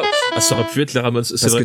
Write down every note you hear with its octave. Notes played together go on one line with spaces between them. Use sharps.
G#4
D5
B4
E4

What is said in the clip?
ah, ça aurait pu être les Ramones, Parce vrai.